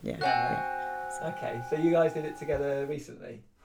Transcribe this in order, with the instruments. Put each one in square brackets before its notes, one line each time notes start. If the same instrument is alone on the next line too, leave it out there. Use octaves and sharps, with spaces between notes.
[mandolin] C4 D4 F#4 [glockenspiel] G#5 F#6